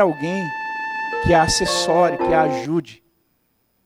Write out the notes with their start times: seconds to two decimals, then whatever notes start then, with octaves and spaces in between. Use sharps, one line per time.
0.12 A5
1.13 A#4
1.66 F3 D5 C#6
2.19 C4 F4 A#4 A5